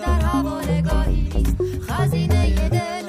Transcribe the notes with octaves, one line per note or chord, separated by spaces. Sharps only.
D2
C#4
E3
A1
F#1
A1
F#4
C#3
E3
F2
B1
A#2